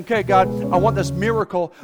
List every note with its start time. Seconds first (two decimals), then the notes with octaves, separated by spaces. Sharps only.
0.13 C#2 B2 F#3
0.29 B3 B4
0.44 G#3 G#4
0.64 C#4 C#5
0.74 D#2 C#3 F#3 C#4 C#5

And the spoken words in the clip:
okay, God, I want this miracle,